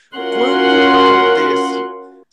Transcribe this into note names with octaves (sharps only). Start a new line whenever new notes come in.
C#4 F4 F#4 A#4 F#5 C6